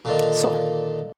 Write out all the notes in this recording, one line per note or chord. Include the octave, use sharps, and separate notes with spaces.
A#2 D3 D#3